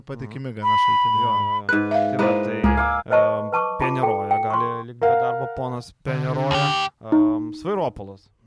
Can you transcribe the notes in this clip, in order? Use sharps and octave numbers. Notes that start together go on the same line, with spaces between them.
B5
G#2 B4 F#6
E5 F5
G#3 A#3 E4 B4 C5
C#2 A#3 G#4 G#5
F5 D6 E6
B4 C5 D#5 A5 C#6
B4 A5 C#6 D6
F4 A5 D6
A4 G5
G5
C6 C#6
A#4 F5 F#5
D3
D#2 G4
D#4